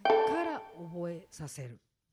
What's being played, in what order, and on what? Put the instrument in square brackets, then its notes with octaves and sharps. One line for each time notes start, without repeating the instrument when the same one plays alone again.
[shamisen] A4 G5